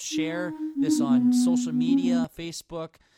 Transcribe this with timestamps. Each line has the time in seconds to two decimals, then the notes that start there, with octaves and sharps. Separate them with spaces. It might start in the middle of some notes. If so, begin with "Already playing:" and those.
0.12 D#4
0.76 C#4
0.86 D#4
0.97 B3
1.07 B3
1.23 B3
1.70 B3
1.86 C#4
2.02 B3